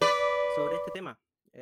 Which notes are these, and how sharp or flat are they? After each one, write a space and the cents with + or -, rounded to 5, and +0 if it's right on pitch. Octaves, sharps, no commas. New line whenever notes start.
B4 +0 D5 -15